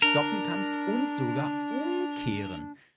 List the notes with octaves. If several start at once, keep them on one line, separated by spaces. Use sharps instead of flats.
D4 A#4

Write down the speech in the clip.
stoppen kannst und sogar umkehren